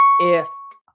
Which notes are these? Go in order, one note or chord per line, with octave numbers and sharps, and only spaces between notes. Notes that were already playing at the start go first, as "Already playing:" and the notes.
Already playing: C#6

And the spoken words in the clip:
if